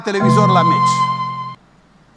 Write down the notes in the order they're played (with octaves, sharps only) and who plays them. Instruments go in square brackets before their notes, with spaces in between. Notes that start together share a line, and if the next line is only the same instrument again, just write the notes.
[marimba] C3 F3 A3 [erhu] C6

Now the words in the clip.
televizor la meci.